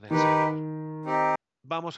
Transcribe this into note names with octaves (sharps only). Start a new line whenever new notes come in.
D#3 D#4 G4 B4
C4 D#4 G4